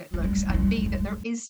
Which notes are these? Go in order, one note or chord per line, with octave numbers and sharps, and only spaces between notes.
G#3
G3
G#3
G3
G#3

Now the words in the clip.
it looks and b that there is